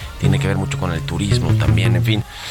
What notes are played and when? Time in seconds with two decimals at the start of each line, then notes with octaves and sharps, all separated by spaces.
0.24 C#3
1.31 B2
1.49 A2
1.68 A2
1.85 A#2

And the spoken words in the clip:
Tiene que ver mucho con el turismo también. En fin,